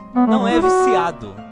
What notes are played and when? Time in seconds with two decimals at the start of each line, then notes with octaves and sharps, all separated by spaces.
0.16 B3
0.27 A3
0.39 G3
0.51 E4
0.63 F#4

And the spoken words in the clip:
não é viciado.